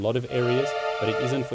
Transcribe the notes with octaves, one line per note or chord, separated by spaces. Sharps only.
A4 D5 D#5 F5 F6